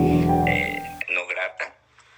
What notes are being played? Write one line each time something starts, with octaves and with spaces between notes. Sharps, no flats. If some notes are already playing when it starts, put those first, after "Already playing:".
Already playing: E1 E2 D3 F#3
G5